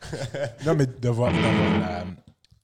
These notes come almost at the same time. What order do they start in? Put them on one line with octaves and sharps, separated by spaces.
F2 F3 E3 A3 G#3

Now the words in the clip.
Non, mais d'avoir, d'avoir la.